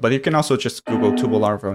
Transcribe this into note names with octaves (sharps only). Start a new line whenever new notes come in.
B3 D4 F#4 A4 D#5